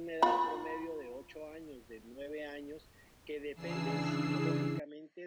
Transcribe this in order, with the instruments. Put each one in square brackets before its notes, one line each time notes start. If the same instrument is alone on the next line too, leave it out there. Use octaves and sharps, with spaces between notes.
[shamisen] F4 B5
[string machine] C#3 E3 D4 G#4 E6 C7